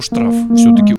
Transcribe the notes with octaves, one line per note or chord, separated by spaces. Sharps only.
A#3
A#3
G#3